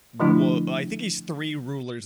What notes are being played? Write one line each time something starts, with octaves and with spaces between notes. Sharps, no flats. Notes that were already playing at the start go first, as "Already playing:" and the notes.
D3 F3 A3 D4 E4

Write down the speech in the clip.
Wo- I think he's three rulers